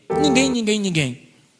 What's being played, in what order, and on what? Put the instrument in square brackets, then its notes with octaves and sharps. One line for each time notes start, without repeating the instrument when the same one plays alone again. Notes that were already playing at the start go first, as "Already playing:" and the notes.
[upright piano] D#2 D#3 G3 G4 A4